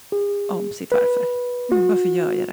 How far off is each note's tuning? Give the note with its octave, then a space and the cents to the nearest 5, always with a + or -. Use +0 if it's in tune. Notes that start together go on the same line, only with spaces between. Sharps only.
G#4 -40
B4 -10
F#4 -35